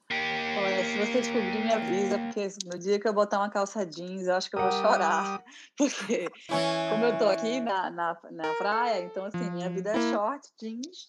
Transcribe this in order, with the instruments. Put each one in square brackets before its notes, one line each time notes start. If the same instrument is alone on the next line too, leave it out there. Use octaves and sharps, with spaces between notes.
[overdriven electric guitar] A#3 G4
[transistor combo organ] G3 D#6 [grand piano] A#4 F#5
[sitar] E3 C#4 E4
[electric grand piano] A#4
A4
F3
A#3 E4